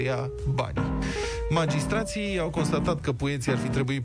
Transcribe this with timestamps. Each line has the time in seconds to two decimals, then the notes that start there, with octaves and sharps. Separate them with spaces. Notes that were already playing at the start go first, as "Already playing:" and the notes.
Already playing: G#4
0.77 D#3 G3 C4 A#4
1.16 G#4
1.23 A#4
1.68 D#3 G3 C4 D5
2.58 G2 D3 F3 A#3 D4
3.48 C3 D#3 G3 A#3 D#4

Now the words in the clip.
ia banii. Magistrații au constatat că puieții ar fi trebuit